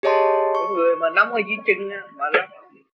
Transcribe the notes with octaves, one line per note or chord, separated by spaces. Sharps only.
G4 G#4 C#5 D#5 A5 C6
C#6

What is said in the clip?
Có người mà nóng ở dưới chân mà nó